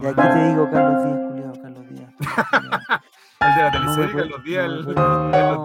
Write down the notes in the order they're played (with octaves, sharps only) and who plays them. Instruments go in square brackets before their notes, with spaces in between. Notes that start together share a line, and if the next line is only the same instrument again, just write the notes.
[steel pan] C4 D4 C5 E5 F5 G#5
C4 F5
[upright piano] G#5 F6 A6
E6 F#7
D#2 C5 D#6
C#5 F#5